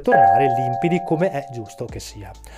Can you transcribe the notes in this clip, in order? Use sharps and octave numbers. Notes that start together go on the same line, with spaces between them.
C#5 F5 G5 G#6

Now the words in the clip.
tornare limpidi come è giusto che sia.